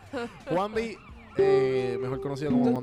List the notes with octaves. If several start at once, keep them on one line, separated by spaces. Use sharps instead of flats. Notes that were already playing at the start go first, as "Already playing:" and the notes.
G4
B3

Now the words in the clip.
Juanvi, eh, mejor conocido como Juan